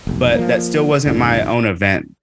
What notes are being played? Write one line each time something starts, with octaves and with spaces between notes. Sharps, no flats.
F1 B1
F3 A#3
F1 C#2 G#2 D3